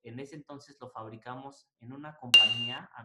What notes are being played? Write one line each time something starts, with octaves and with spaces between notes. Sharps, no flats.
F7